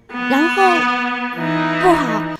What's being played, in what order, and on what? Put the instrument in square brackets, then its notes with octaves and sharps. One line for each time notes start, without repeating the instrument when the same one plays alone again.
[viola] B3
E3 D#4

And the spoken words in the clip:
然后，不好！